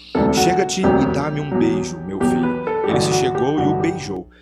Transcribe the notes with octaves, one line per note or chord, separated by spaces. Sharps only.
E1 D2 C3 F#3 A4
F#4
E1 D2 C3 F#3 G4
E2 B2 F#3
E2 B2 F#3 G4
B4
A4
G4
A1 G2 D3 F#3 F#4
F#4
G4
A1 G2 D3 F#3 F#4
G4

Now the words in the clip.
Chega-te e dá-me um beijo, meu filho. Ele se chegou e o beijou.